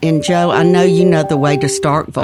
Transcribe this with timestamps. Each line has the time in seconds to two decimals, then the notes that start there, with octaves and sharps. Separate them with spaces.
0.05 D5
0.28 G5
0.53 G4
0.76 G4
1.00 D5
1.24 G5
1.47 G4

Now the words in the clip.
And Joe, I know you know the way to Starkville.